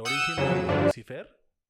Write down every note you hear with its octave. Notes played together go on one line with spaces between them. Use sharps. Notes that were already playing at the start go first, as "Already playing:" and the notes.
F#5 D#6 E6 G6
F2 C#3 F#3
G2 D3 F3 D4